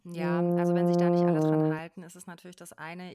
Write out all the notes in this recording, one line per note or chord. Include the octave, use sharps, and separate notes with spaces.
F3
D#3